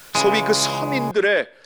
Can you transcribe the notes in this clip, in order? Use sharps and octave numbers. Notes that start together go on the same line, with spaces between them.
C#2 C#3 E3 G#3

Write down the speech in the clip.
소위 그 서민들의